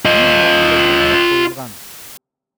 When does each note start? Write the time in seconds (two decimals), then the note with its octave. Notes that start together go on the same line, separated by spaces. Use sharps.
0.05 F4 D#5